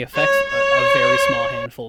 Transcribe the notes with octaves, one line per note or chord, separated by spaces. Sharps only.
C#5
C#5